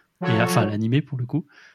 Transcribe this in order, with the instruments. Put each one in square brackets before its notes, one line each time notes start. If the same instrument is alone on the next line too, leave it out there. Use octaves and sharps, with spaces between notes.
[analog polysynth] F3 F#3 F4 F#4 A4 C#5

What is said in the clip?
et enfin à l'animé pour le coup.